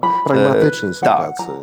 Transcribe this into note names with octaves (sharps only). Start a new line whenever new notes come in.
B5
B4
F#5
A#5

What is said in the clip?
e, Pragmatyczni są tak, tacy.